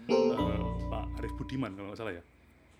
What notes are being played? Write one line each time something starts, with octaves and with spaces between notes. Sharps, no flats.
A#3 B3 G4 A4 A#4 C5
A#1 F2 D4 B5